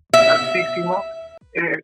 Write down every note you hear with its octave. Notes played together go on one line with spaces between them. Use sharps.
E5